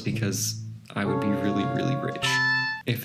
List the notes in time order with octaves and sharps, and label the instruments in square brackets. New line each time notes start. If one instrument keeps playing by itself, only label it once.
[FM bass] A2
[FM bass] C3 [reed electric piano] C#4 A4 [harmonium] C#5 F5
[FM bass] C3 [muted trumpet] A5 [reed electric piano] B5 E6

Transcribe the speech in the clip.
because I would be really really rich. If